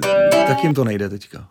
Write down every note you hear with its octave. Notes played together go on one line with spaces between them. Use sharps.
G3 B4
C#4 E4